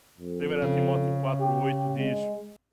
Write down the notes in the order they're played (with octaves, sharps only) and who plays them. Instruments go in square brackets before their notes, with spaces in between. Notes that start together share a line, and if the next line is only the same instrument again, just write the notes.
[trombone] F2
[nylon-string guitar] C#3
[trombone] G4
G#3